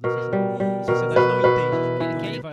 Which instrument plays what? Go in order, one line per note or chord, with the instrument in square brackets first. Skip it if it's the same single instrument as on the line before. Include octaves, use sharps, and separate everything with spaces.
[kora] B2 [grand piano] A#4
[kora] G3
G3
[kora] B2 [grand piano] A#4
[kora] B2 [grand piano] B4
[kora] B2 [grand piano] B4
[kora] E3
E3